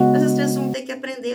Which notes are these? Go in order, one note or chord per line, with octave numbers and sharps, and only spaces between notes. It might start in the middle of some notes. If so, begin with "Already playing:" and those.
Already playing: C#3 G#3 B3 F#4